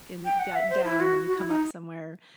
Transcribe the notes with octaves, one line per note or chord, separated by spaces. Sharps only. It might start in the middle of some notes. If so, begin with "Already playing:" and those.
G5
F#5
E5
C5
E4
F#4
F#4
E4
D#4